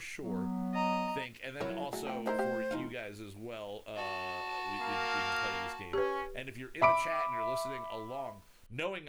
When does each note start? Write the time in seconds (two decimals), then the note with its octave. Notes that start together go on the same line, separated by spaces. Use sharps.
0.23 F#3 B3
0.74 D#5 A#5
1.60 F2 F#3 E4 A#4 C#5
1.93 F#3 G#3 A3
2.07 F3 C4
2.26 D#4 E4 A#4 C5
2.39 G4 F5
2.71 E2 D#4 F4
3.96 F#4 A5
4.81 A#3 A#4 F5
5.93 C#4 G4 B4
6.81 E5 B5 D6 D7